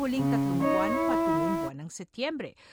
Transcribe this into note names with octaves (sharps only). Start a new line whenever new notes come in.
C#3
D#4 C#5
E4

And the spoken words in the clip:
huling tatlong buwan patungong buwan ng Setyembre,